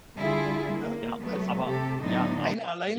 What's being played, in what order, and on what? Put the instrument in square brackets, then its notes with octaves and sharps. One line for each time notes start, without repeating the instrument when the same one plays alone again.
[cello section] D3 G3 E4 F4 G#4
A#3
F#3 A3 B3
C3 G4 A4
A2 D3 F#3 B3 D4 D#4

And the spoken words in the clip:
Ja, Ja, also aber ja, aber, allein.